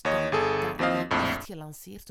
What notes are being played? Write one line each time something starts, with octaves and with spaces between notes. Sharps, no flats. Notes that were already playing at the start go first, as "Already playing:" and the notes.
D#2 C#5 D#5
G1 G#4 A4
D#2 F3 C4 D#5 F5
A#1 F2 A2